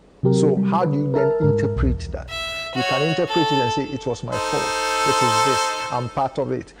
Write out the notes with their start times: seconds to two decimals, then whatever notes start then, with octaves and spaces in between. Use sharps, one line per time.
0.23 C3 F#3 G4 A#4
0.57 G3
0.81 B4
1.14 A#4 E5 A5 F6
1.42 G#2 A#4
1.76 B1 E2
2.29 E5
2.75 F#4 C#5
3.28 A4
4.33 D#4 A4 C5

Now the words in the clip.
So how do you then interpret that? You can interpret it and say, it was my fault. It is this. I'm part of it.